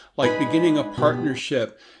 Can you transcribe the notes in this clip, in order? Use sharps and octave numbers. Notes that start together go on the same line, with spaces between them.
G#3 D4 D#4 B4 G#5 B5
B2 B3 G4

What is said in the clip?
like beginning a partnership,